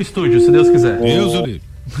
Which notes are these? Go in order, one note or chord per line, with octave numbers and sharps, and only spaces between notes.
F4
A#2